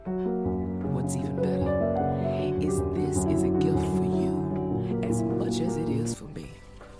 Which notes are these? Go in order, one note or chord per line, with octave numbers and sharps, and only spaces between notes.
F#3 F#4
A#3
F#2
F#3
C#3
C#3
C#3
B4
F#3
C#5
F#2
D5
A#3 E5
F#5
C#3
F#5
F#3 E5
D3 F#4
F#2
G4
F#2
D3 F#4
F#2
E4
F#3
D3 F#4
F#2
F#3
F#3 E4
D3
F#3
A#2
A#3
A#2
E4
A#3 F#4
A#3
A#3
A#2